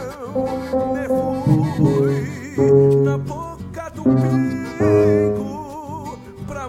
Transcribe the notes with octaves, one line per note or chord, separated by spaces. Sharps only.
C4
C4
C4
D#3
D#3
C#3
C#3
C3
G#2